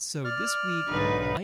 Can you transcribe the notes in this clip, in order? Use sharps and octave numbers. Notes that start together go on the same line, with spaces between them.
D5 F6
B1 G#2 D3 D#4 B4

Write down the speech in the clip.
So this week, I